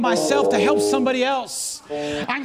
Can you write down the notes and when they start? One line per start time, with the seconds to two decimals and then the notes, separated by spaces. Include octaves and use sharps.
0.04 F3
0.16 D#3
0.28 G#2
0.40 G2
0.50 G#2
1.89 D3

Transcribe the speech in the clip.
myself to help somebody else. I'm